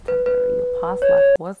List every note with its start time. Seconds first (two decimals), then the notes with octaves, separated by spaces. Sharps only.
0.08 B4
0.26 B4
1.02 C#5
1.17 C#5